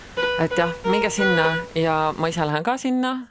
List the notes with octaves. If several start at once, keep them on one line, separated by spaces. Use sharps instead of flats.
B4
B4
A#4
B4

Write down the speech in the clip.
et jah, minge sinna ja ma ise lähen ka sinna